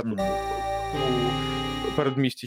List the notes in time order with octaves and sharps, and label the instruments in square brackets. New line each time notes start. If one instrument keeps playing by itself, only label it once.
[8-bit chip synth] A1 G4 A#6 [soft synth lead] D5 [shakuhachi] G5
[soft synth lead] D3 [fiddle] C4 G#4